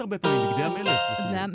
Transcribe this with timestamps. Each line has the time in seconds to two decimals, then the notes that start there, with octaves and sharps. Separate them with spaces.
0.24 G3 G4 A#4 D#5
0.86 C5 D#5 F5 A#5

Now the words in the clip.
הרבה פעמים, בגדי המלך וכו'. למ-